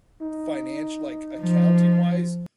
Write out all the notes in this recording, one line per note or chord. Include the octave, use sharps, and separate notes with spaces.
D#4
F3